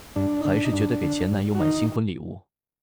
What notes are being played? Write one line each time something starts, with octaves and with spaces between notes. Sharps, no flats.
G2 D4
D#4
D3 D4
D#4
G2 D4
D3
G2
F#4
D#3 D#4